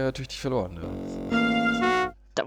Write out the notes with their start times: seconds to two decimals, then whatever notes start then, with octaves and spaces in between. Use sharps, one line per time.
0.82 F#1
1.32 A1 A#3 F5
1.82 B1 F#4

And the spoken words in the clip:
ja natürlich nicht verloren, ja. Da